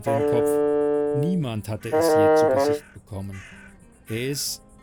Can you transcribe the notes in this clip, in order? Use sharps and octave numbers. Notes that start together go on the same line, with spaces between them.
C#3
D3
D#3
E3
D#3
C3
C#3
D3